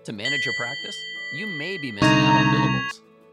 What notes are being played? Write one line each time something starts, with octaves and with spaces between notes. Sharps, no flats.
B6 G7
C2 D3 A3 D#4 A#5 C#6 G#6 F7